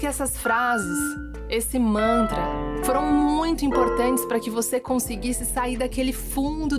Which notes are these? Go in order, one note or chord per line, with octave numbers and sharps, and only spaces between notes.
F6 F#6
D4
E5
D3
F#4
F4 A#4 B4 D5 C6